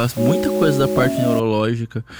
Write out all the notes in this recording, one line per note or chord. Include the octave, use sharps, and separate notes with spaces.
G#3 D#4 F#4 C#5
A#3 C#4 E4 E5
D#5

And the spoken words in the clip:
muita coisa da parte neurológica.